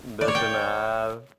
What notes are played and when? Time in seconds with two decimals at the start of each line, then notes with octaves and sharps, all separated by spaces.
0.21 D5
0.28 C#5
0.35 G5